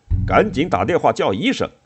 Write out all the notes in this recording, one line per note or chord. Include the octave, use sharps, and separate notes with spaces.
F#2 A#2